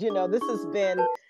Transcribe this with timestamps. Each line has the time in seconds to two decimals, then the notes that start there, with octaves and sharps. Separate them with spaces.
0.10 D4 G#4 D6
0.41 D4 E4 G#4 C#6
0.83 F4 F#4 G6
0.97 A#4 B4 A5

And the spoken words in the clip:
you know, this has been